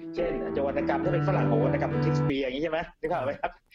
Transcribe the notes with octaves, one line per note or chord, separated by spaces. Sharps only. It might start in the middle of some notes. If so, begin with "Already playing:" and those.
Already playing: E3
A3 G4
E2
E3 G3
D3
G3 B3 D4
E2
D3 B3